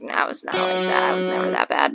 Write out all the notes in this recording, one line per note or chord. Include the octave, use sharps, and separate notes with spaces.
F#4 C#5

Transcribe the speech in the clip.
I was not like that. I was never that bad.